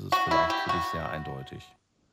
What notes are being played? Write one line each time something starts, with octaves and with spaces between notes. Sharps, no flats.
F#4
E4
G4
F#4